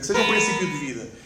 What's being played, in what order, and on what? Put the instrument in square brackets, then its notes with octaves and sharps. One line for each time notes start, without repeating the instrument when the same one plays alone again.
[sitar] B3 A#4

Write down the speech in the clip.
Que seja um princípio de vida.